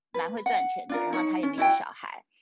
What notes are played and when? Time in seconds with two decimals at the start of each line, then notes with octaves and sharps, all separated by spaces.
0.14 B4
0.46 F#5
0.89 D4 F4 A#4
1.13 D#4 C#5
1.43 C#4
1.58 E4 F#4 D#5 G5